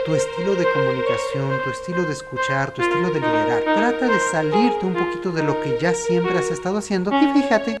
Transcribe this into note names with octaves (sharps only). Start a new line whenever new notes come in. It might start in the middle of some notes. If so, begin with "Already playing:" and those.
Already playing: A#4 C5
A#4
C5
C#5
C5
C5
C5
F4 A#4
D#4
D#4
C5
G#4
F4
D#4 A#4
F#4
C#4 C#5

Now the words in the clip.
Tu estilo de comunicación, tu estilo de escuchar, tu estilo de liderar. Trata de salirte un poquito de lo que ya siempre has estado haciendo y fíjate